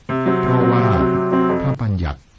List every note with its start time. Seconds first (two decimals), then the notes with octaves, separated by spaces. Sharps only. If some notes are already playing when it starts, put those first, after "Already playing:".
0.09 C3
0.26 F#3 C4
0.44 C3
0.60 F#3 C4
0.79 C3
0.96 F#3 C4
1.14 C3
1.32 F#3 C4
1.49 F2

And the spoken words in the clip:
เพราะว่าพระบัญญัติ